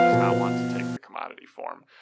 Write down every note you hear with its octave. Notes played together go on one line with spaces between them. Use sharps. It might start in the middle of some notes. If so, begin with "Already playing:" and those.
Already playing: F3 B3 F5
B2
B2